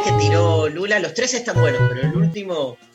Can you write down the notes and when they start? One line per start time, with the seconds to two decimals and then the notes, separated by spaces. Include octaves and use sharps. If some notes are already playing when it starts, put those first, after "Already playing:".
Already playing: G#4
0.09 A#2
0.16 G#2
1.56 A#2 B4
1.79 B2
2.03 D#3
2.15 E3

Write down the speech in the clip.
que tiró Lula. Los tres están buenos, pero el último